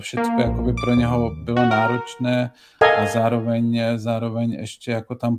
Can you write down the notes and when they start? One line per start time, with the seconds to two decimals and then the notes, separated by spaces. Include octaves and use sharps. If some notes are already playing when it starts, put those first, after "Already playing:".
0.17 A#3
0.46 A#1
0.77 D6
0.97 D#2
1.57 F#4
1.71 A#4
2.81 A4 A#4 D#5 F5 G#5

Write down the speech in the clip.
všechno jakoby pro něho bylo náročné a zároveň, zároveň ještě jako tam